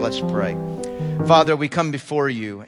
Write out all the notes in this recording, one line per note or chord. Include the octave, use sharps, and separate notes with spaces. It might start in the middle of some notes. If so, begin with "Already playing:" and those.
Already playing: G3 C4
F3
G3
E3
B3
D#3
D#3 E3